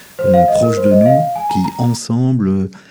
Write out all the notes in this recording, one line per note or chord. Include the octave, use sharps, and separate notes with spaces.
C5
F5
D#5
A#4
C5
D#5
D#5
F5
G#5
A#5
A#5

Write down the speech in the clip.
proches de nous, qui ensemble